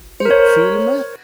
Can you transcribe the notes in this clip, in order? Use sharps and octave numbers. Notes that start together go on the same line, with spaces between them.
C5
A#4
C#5